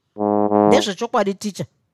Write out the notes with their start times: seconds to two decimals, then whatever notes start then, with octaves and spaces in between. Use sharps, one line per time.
0.19 G#2
0.49 G#2